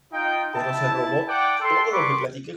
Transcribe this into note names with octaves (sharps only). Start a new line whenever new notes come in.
D#4 F4 G5
E4 A5
D5 F#5 G5 D6
A4 C6
A#3 B4 D5 B5 C#6 D6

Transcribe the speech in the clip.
pero se robó todo lo que platiqué